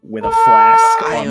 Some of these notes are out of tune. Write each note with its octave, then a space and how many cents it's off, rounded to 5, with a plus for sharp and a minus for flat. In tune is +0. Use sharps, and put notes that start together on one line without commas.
A4 +45